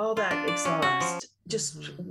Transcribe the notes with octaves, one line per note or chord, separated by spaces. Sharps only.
F4
D4
D5
C#4
F#4
F3